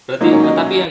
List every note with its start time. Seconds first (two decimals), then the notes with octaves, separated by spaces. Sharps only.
0.20 G#2 D#3 F#3 A#3 D#4
0.32 C#4
0.43 D#4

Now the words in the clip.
berarti Ya. eh, tapi yang